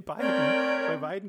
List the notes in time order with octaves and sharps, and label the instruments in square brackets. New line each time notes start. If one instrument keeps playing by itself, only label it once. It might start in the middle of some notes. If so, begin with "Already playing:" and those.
[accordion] A3 A#4 C#5 [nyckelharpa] C4 G5 [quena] D5